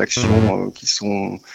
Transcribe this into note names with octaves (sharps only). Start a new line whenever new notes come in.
B2
F#2 A2